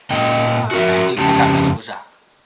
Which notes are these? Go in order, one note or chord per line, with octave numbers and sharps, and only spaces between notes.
A#2 D#5 G5
F#4 A#4 E5
F2 C#3 C#4 G4 A5